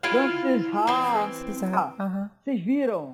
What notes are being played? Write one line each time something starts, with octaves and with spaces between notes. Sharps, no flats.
E4 F4 F5
E3 C4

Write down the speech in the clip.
Francis Ha. Francis Ha. Ah, Vocês viram?